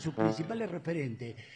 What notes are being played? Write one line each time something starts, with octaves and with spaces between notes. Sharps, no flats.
A2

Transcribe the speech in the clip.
sus principales referentes,